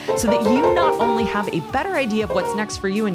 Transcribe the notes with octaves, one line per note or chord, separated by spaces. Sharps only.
A4 C5
A#4 D5
A4 C5
A#4
A4 C5
C5
G4 A#4
G4 A#4
C5
A#4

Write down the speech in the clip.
so that you not only have a better idea of what's next for you and